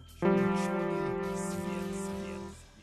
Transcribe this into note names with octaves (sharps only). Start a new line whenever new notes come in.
F3 G3